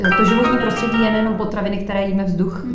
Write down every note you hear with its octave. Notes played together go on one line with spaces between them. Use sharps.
G6
G4 E6
A#4
D#4 D#6
A#3
G4
A#4